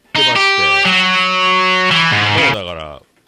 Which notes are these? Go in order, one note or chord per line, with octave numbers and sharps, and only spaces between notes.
D#4
G4
F#3
E3
G#2
C#3